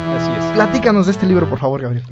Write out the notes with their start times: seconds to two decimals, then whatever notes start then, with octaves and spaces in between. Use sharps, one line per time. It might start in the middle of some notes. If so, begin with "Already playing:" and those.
Already playing: E2 E3
1.08 A2
1.30 G2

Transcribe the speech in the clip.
Así es. Platícanos de este libro, por favor, Gabriel.